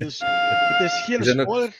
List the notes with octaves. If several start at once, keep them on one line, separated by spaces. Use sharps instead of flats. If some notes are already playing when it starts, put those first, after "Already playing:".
F5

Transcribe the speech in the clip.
Dus het is geen nog- spoiler.